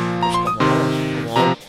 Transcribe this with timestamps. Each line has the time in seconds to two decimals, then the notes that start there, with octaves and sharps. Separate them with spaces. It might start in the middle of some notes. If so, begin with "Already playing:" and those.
Already playing: A#2 F3
0.23 A#5
0.34 C6
0.47 D#6
0.60 C3 D#3 C6
1.36 C3 F3 A#5